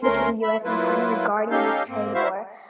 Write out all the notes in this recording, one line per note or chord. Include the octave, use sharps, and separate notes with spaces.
D2 A3 C#4 A#4 C6
E5 B5
F#3 A#3 E4 F4 B4
C#4 D#4 G4 A4 F5 G6
G#2 A#3 C4
E4 F#4 C5 E5 F5